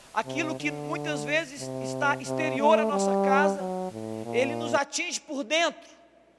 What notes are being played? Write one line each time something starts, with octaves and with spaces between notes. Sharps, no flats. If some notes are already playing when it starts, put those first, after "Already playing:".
C3
D3
C3
C3
A3
G3
F#3
A2
A#2